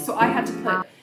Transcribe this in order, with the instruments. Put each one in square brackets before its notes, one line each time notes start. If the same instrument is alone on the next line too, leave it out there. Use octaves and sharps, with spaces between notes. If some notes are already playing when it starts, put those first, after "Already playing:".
Already playing: [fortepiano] D3
F3 A3 C#4
[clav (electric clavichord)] F#3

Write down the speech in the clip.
So I had to put